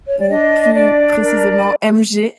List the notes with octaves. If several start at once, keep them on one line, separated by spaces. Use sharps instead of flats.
C#5
D5
D4 D#5
D4 D5
A#4 D5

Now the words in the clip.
ou plus précisément MG.